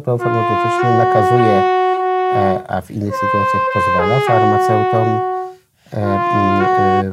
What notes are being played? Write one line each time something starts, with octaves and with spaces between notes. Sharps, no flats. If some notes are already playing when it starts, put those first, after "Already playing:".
F4
F#4
F#4
F#4
C5
C5
G#4
F#4
F4
F#4